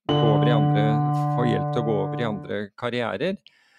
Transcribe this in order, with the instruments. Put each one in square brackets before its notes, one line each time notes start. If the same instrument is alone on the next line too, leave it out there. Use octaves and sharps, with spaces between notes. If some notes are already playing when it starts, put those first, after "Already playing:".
[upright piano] D3 F#7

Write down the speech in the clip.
gå over i andre, få hjelp til å gå over i andre karrierer.